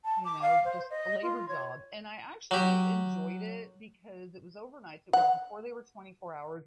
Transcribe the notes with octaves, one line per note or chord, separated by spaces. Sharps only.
A5
D6
F5
C5
D#5
F4
C#5
F#3 G4
F#5